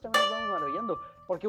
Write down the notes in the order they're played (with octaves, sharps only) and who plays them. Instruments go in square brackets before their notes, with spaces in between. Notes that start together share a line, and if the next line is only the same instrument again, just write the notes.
[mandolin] D5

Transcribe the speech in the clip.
también nos vamos maravillando, porque